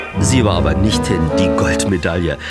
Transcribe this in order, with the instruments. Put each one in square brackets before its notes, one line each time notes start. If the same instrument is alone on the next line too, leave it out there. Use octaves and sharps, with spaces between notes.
[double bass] E2 G2
C#2
D#3 B3
A3 C#4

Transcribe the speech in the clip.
Sie war aber nicht hin, die Goldmedaille.